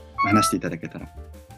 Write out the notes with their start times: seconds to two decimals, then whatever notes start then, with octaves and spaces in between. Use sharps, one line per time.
0.19 C#6
0.26 F5
0.33 E5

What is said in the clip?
話していただけたら。